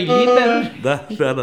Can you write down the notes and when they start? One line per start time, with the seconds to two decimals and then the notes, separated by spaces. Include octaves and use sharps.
0.09 B3
0.27 B3
0.45 A#3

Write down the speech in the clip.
butoi liber, Da, da, da.